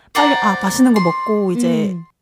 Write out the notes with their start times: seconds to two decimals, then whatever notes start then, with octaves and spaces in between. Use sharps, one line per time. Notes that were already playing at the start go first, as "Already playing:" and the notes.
0.15 C5 D5 F#5 A#5
0.96 C6